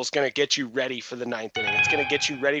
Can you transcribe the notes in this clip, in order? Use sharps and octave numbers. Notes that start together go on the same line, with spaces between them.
F#5
G#5
G#5
G5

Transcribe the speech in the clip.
is going to get you ready for the ninth inning. It's going to get you ready